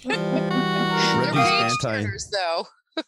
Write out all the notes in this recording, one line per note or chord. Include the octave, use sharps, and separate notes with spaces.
E3 F3 G3
F#4
A#4
A#3 F5 G5 D#6